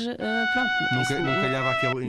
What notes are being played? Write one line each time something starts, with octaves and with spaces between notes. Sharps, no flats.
F#5
E5
E5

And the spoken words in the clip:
uh, pronto. Nunca, isso, não calhava aquele.